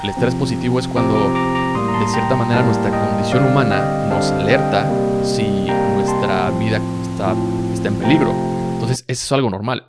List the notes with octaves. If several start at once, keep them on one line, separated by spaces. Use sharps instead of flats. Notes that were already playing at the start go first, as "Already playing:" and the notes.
Already playing: G5 A#5
C3 F3 C4
C3 F3 C4 A#5 D6
A#5 D6
A#5 D6
A#5 D6
A2 G3 A#3 C6 D#6
A#5
A5 C6
G5 A#5
A2 G3 A#3 F5 A5
D#5 G5
D3 G3 C4 D5 F5
D#5 G5
D3 G3 C4 F5 A5
D#5 G5
C3 G3 A#3
C3 G3 A#3 G5 A#5
A5 C6
A2 F3 C4
A2 F3 C4
C3 F3 A3 G5 A#5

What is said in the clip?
El estrés positivo es cuando, de cierta manera, nuestra condición humana nos alerta si nuestra vida está, está en peligro. Entonces, eso es algo normal.